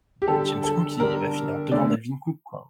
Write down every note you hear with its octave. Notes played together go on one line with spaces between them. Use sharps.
G4
D3 G3 D4 A4
A4
D3 G3 D4 A#4
D3 A3 C#4 D5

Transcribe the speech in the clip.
James Cook, il va finir devant Dalvin Cook, quoi.